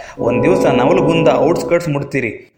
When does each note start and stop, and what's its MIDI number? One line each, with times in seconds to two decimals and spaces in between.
0.19 1.70 37
0.19 1.70 48
0.19 1.70 57
0.19 1.70 61
0.19 1.70 71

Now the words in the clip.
ಒಂದು ದಿವಸ ನವಲಗುಂದ ಔಟ್ಸ್ಕರ್ಟ್ಸ್ ಮುಡ್ತೀರಿ